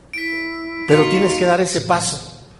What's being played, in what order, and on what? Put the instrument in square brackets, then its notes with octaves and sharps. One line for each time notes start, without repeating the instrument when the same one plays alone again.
[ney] E4 [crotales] B6 D7
[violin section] A#3 F4 C#7 [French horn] D#4 [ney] F#4 [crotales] F7